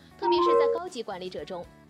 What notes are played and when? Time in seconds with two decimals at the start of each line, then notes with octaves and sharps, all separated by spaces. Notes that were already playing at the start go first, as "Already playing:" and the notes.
0.22 F4 A#5
0.38 C6
0.46 A#4 C#5